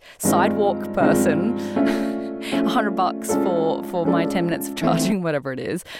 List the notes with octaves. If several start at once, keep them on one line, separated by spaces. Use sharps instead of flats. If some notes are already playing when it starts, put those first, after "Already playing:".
G2 D#3 G#3 C4 F4
G2 D#3 G#3 C4 F4
A3 C#4 F4
A3 C#4 F4
G#3 C#4 F4 A4 D5
G#3 C#4 F4 A4 D5
E3 A3 C4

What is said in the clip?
sidewalk person a hundred bucks for for my ten minutes of charging, whatever it is.